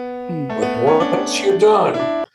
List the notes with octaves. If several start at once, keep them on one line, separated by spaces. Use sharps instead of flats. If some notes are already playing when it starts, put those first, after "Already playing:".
Already playing: B3
A3
B3
B3
C#4
D4
E4
D4